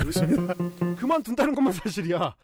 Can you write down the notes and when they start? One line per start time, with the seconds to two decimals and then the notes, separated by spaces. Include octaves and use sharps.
0.16 F#3
0.38 F3
0.60 F3
0.81 F3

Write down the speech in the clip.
그렇습니다. 그만둔다는 것만 사실이야.